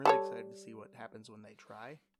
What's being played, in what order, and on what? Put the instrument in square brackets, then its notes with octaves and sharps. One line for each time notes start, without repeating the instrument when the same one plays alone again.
[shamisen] G3 A4 C#5